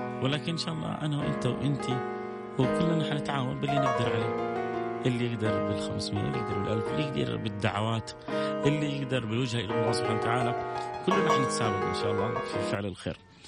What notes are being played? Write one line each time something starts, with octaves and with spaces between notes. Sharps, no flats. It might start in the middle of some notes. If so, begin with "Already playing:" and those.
Already playing: B2 G#3 B3 F#4
A#2 G#3 C#4
G#4
F#4
D#3 G#3 B3 D#4
F5
D#5
C#5
B4
A#2 F3 B3 A#4
G#4
F4
F#4
F4
D#3 G#3 D#4
F#4
G#4
G#4
A#4
B2 A#3 D#4
C#3 G#3 D#4 A#4
B4
B2 A#3 D#4 A#4
F#4
G#4
F#4
F5
F5
G#5
G#5
D#3 G#3 B3 C#5
C#5
A#4
F#4
G#4
A#4
B4
C#5
F3 G#3 B3 D#4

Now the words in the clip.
ولكن إن شاء الله أنا وأنت وأنت وكلنا حنتعاون باللي نقدر عليه. اللي يقدر بال 500 اللي يقدر بال 1000 اللي يقدر بالدعوات اللي يقدر بالوجهه إلى الله سبحانه وتعالى. كلنا حنتسابق إن شاء الله في فعل الخير.